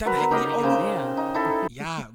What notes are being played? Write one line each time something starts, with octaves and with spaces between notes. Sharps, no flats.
F#3 A#4 B4
D#4 G4 A#4 D#5
C#3 C5 G5
D#4
D#4 E4 A4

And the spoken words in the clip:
dann Ja, haben die auch noch ja,